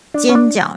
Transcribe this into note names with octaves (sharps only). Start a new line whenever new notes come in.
D4
C#4
D4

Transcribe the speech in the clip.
煎饺。